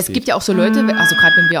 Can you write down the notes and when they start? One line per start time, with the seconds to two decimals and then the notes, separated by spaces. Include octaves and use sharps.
0.50 A3
0.94 G#6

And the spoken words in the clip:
es geht. gibt ja auch so Leute, also gerade wenn wir